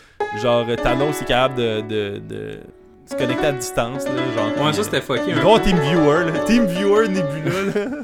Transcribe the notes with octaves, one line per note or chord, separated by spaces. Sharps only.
G#4
D4
E4
F#4
C#4
D4
E4
F#4
C#4
D4
E4
D4
C#4
D4
D4
E4
F#4
G#4
A4
C#5
D5
C#5
D4
C#4
D4
D4
C#4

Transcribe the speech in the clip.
genre Thanos est capable de, de, de se connecter à distance. Là, genre, Ouais, puis, ça euh, c'était fucké il un doit peu. Team Viewer, là. Team Viewer Nebula, là.